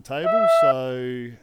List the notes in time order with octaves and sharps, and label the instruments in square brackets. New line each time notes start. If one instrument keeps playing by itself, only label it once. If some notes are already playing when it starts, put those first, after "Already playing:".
[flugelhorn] E5